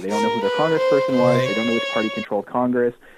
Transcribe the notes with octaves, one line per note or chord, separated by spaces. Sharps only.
A#4
B4
C5
C5
C#5